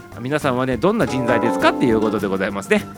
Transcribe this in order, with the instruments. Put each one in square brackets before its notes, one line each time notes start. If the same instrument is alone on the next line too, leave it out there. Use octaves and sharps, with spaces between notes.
[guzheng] D3 B3 [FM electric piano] G#4
[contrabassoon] A#1 [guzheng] E4 [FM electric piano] G#4 B4 E5
[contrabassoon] F#2 [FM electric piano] C4 A4
[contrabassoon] G2
[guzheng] F4 G#4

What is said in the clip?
皆さんはね、どんな人材ですかっていうことでございますね。